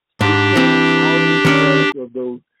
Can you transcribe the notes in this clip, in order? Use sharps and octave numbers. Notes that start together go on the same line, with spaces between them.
G#2 D4 G4
E3 C4
D#3 C#4 D5